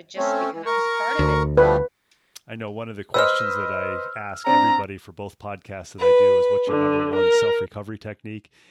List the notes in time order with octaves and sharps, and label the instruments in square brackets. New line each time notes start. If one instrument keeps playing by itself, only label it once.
[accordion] A3 C4 C#4
E3
A#4 C#6
[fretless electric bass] D2
[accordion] F3 G3 A3 [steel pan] B4
[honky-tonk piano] B4 C5 D#5 [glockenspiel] E6 F6
[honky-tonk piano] C4 D4 [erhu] A#5
[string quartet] B4
D3
A#4